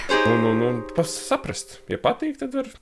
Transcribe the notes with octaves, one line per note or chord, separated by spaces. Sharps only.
D#4 G4 G#4 C5 C#5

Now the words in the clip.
Un, un, un pas- saprast, ja patīk, tad var